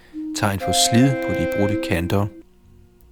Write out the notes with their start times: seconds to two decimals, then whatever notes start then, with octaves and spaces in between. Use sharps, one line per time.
0.13 D#4
0.61 C4 F5
1.10 E4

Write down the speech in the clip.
Tegn på slid på de brudte kanter.